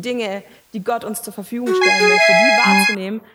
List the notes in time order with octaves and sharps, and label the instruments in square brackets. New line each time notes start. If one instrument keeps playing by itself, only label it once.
[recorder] F#4
[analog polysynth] G#5 C7 D#7
[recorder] G#4
E5
G3